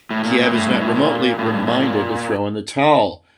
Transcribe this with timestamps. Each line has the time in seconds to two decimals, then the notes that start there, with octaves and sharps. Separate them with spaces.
0.10 A2
0.24 A#2
0.39 A#2
0.54 A2
0.67 G2
0.81 A2
0.95 A#2
1.39 A2
1.53 G2
1.67 A2
1.82 A#2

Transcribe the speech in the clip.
Kiev is not remotely reminded to throw in the towel.